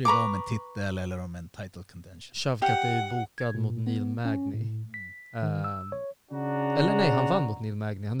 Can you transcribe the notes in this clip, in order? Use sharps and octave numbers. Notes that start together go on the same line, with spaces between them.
B4 A#5 C#6 D6
G4 F#5
G#6
A#2
B3
C#4
A2
B6
D#3
E6
C#5
C#3 C#4 D4 F#4 A#5